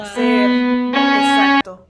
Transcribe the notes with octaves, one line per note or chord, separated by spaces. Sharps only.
B3
C#4